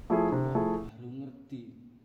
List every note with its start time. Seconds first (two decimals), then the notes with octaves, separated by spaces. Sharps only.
0.10 F3 A3 E4 G#4
0.32 C3
0.55 F3 A3 E4 G#4